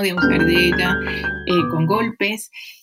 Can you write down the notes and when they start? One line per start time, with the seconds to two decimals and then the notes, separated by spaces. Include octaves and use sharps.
0.17 F6
0.22 D2 D3 G3 B3 G6
0.39 G6
0.55 G6
0.72 G#6
0.85 F6
0.90 G6
1.07 G#6
1.24 G6
1.50 D#6
1.59 B2 B3 D6
1.94 C6